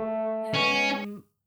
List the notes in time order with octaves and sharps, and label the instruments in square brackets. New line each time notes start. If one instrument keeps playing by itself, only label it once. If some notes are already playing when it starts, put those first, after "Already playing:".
Already playing: [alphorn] A3
[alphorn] B3 [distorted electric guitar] C#4